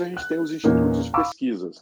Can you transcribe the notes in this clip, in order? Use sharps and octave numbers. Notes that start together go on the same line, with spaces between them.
F#6
E2 A#2 A#3 C#4 D#4
F5 A#5 B5 C#6 D6 E6